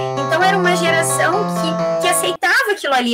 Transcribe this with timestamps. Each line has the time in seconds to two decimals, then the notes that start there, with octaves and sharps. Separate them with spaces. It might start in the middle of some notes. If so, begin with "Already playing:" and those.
Already playing: C3
0.17 C#4
0.41 F3
0.64 A3
0.86 C3
1.10 C#4
1.33 F3
1.56 A3
1.79 E3
2.03 C#4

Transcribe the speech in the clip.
Então era uma geração que que aceitava aquilo ali.